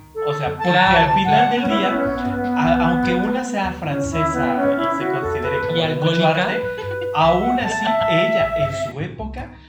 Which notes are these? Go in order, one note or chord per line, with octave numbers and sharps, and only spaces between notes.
A4
A5
F#5
B3
C#4
E4
B3
C#4
B3
B3
E4
C#4
E4
B3
C#4
E4
F#4
A4
B4
B4
B4
B4
B4
E5
F#5
A5
E5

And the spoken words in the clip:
O sea, porque Claro, al final claro. del día, a- aunque una sea francesa y se considere como ¿Y de mucho arte, aún así ella en su época